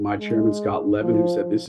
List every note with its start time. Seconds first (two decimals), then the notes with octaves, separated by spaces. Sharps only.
0.19 G#3
1.01 F3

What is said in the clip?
my chairman, Scott Levin, who said, this